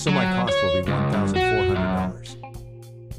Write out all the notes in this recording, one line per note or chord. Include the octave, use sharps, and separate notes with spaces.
F#3
C#5
C#2
G2
F#4
F#2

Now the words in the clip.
So my cost will be $1,400.